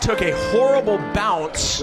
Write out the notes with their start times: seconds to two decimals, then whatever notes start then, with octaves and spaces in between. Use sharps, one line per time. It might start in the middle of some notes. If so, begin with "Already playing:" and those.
0.13 E3 A3 D4 C5
0.85 D4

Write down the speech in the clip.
took a horrible bounce